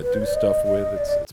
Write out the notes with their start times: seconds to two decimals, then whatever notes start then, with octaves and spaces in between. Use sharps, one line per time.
0.03 B4
0.14 C5
0.20 C#5
0.24 D5
0.34 D#5
0.65 D#5
0.97 D5
1.07 D5